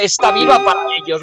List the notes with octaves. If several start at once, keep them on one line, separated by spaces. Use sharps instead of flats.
G4 D#6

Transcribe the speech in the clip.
está viva para ellos.